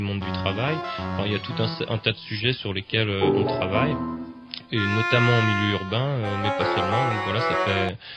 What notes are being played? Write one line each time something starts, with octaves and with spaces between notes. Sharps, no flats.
F#2
C#4
F4
E5
F#2
C#6
E3
B2 D3 G#3 G4 A4 G#5
C5 C#5 E5 A5
E2 C4 E4 C6
F4
C4
C#4
F2
C4
E3
F#3
E3
F#3
F4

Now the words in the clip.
monde du travail? Enfin, il y a tout un, tas de sujets sur lesquels on travaille. Et notamment en milieu urbain, euh, mais pas seulement. Donc voilà, ça fait